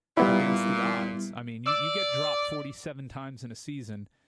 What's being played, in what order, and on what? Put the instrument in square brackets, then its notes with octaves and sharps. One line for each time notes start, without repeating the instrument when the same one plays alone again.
[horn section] A#2 [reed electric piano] G3 B3 E4
[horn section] D5 [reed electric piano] E6